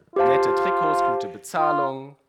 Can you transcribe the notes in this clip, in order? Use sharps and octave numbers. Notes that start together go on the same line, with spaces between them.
F4 G4 C5 F5 A5
F4